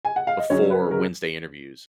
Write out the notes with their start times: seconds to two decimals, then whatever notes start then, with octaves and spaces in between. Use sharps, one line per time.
0.05 G#5
0.16 F#5
0.27 F5
0.39 D#5
0.50 C#3 F#3 C#4 C#5
0.70 B4
0.91 C#3 F#3 A#4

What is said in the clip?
before Wednesday interviews.